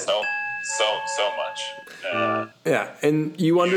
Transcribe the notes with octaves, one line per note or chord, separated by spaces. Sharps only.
G#5 G#6 E7
C#5 A5
A2 G4 D5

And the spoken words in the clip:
so so so much. Uh, yeah, and you wonder.